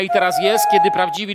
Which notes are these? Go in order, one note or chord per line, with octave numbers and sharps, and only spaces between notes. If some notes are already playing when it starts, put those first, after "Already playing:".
F5
F5
F#5
E5
G#5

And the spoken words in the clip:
i teraz jest, kiedy prawdziwi